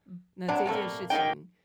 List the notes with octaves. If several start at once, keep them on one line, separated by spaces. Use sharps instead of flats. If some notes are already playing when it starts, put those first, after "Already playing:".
C3 F#3 G3 D4
C3 G3 A3 A#3
D#3 A#3 D#4 G5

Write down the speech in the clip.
嗯，那这件事情，